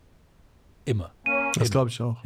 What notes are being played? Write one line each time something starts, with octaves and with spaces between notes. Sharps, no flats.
A#3 C#4 D#7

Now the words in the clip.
Immer. Das glaube ich auch.